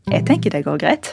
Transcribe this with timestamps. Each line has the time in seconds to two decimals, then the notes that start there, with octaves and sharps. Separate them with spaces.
0.07 G3
0.11 A#2
0.14 E3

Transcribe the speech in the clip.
Jeg tenker det går greit.